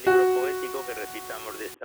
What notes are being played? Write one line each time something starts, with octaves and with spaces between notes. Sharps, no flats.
F#4